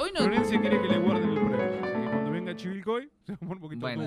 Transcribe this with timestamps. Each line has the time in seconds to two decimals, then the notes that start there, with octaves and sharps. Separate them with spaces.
0.19 G#3 G#4
0.37 G#2 A4
0.55 G#2 A4
0.65 C#5
0.72 G#3 B4
0.90 G#2 C#5
1.07 G#2
1.13 A4
1.25 G#3
1.36 G#4
1.42 G#2
1.53 B4
1.59 F#3 C#5
1.77 F#3
1.83 D5
1.95 A3
2.07 D5
2.12 A3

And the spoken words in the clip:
Hoy no Florencia quiere que le guarden el premio. Dice que cuando venga Chivilcoy se va a poner un poquito Bueno.